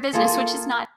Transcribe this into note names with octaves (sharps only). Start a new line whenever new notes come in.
A#3 F4 G#4 A4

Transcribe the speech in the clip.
business, which is not